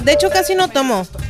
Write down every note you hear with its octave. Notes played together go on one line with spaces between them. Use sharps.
A#4 D5
D#5